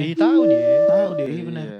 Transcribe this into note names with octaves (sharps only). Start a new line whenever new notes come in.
E4
D5